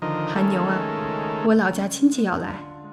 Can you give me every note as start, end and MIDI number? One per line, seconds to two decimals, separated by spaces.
0.02 0.34 50
0.02 0.34 51
0.02 0.34 53
0.02 0.34 70
0.02 0.34 75
0.35 1.46 51
0.35 1.46 56
0.35 1.46 57
0.35 1.46 61
0.35 1.46 69
0.35 1.46 70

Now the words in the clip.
韩牛啊，我老家亲戚要来，